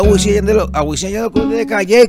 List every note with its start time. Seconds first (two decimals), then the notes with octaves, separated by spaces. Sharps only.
0.03 C#2 F#3
1.36 C#4